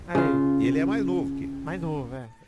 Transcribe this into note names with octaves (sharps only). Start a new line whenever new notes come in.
C#3 F4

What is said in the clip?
Olha aí. E ele é mais novo que eu. Mais novo, é.